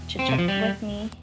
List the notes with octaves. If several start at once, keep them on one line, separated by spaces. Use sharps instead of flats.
C4
C3
F3
G3